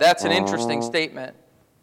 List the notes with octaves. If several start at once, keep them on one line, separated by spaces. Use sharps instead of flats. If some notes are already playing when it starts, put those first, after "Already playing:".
G2
A#2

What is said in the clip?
That's an interesting statement.